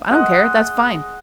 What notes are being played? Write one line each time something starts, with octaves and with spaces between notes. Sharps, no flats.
G#3 D#5 F#5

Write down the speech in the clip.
I don't care. That's fine.